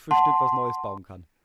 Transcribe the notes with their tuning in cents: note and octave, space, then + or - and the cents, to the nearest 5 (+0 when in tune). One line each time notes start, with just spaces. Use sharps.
F#5 +0 A5 +0 C6 +0